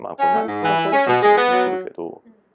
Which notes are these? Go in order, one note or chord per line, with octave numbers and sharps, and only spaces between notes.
C#4
A3
G#2
E3
E4
C#4
B2
G#3
B3
F#3